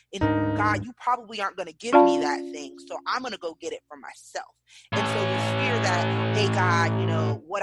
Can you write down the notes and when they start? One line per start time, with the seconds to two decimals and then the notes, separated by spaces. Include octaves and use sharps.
0.21 D2 G#2 D4 D#4 A#4
1.93 C#4 F4 D5 F5 A5 B5
4.93 A2 C#4